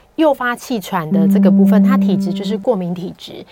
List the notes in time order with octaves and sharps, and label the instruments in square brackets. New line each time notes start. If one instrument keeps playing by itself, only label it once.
[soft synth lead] G3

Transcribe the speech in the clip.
诱发气喘的这个部分，它体质就是过敏体质。